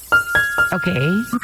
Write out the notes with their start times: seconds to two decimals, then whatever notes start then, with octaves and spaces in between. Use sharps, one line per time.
0.12 F6
0.35 G#6
0.58 F6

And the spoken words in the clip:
Okay.